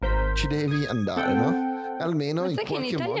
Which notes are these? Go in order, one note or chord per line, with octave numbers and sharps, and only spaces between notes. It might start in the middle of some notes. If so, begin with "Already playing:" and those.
G#1 A#4 C5 G6 B6
D#6 G#6
C4 A4 F#5 G5